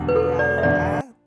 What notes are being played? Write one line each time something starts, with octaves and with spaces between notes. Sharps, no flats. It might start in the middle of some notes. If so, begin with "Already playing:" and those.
Already playing: E1 E2 D3
B4
A4
D5
E5
E1 E2 D3 D5